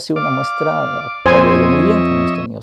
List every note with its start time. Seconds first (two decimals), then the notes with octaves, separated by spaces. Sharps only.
0.16 D5 F5 D6
1.26 F2 C5 C#5 D#5 E5 G#5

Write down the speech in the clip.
sido una muestra la cual ha ido muy bien. Hemos tenido